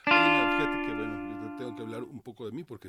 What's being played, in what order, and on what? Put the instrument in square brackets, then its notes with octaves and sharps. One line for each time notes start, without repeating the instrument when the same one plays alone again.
[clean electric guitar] D4 F4